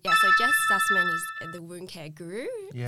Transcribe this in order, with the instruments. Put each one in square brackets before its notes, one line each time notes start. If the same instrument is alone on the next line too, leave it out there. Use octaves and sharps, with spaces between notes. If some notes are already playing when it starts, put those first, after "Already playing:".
[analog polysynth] E6 A6